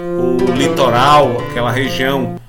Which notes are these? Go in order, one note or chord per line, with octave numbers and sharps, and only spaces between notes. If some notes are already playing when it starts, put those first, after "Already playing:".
Already playing: F3
G3
F3
D3
E3
D3
C3
B2
D3
C3
F3
F3